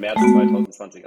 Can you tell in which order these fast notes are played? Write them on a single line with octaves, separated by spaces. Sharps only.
A3 G#3 F#4 B3